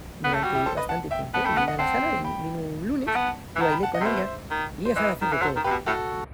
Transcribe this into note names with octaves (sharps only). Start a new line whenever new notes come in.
B3
A3
G3 F#4
E4 G4
A4 C5
B4 D#5
F#5 A5
E5 G5
B3 F#5 A5
A3 G5 B5
B3 F#5 A5
D#5 F#5
C4 F#5 A5
G5 B5
A3
B3 F#5 A5
E3
D#3 F#5 A5
G5 B5
F#5 A5
D#5 F#5
C3
B2 C5 E5
D#3
C5
E3 B4 D#5
D#3
E3
F#3 A4 C5
D#3
C3 G4 B4
B2
A2 F#4 A4